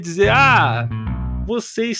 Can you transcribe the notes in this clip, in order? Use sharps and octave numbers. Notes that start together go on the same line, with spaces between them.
D1
A#2
A2
B1